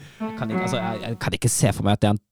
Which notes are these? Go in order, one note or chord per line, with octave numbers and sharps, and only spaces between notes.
A3
F#3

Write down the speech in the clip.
Jeg, kan ikke, altså, jeg, jeg kan ikke se for meg at det er en